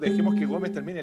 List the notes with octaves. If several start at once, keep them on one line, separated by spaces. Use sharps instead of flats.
G#3 G4